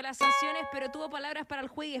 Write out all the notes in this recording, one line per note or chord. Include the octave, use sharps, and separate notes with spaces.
C#5 G#5